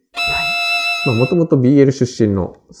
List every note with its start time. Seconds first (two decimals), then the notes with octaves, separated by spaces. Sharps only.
0.16 F5 E6